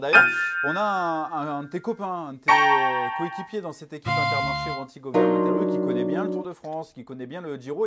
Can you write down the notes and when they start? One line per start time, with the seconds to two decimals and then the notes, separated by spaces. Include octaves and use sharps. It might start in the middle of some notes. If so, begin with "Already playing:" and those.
0.13 F6 G6 A6 D#7
2.48 G5 A5 A#5 C#6 A#6 C#7
4.05 A2 C#3 A3 F5 C6
4.42 D2
5.14 F#3 D4 D#4 F4 A#4 C5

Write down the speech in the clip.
D'ailleurs, on a un, de tes copains, un de tes coéquipiers dans cette équipe Intermarché Wanty Gobert Materu qui connaît bien le Tour de France, qui connaît bien le Giro.